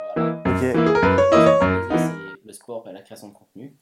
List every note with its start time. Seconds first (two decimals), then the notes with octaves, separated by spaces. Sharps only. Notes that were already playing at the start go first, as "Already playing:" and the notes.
Already playing: D#5
0.16 E3 A#3 E4
0.45 F#2
0.74 E3 A#3 E4
0.86 G#4
0.95 A#4
1.02 F#2 B4
1.18 C#5
1.32 E3 A#3 E4 D#5
1.46 C#5
1.60 F#2 A#4
1.90 E3 B3 D#4